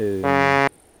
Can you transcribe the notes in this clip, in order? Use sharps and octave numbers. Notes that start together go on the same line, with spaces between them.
C#3